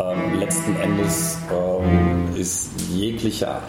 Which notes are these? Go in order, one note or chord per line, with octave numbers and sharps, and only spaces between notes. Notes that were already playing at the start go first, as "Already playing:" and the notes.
E3
E3
F2 F3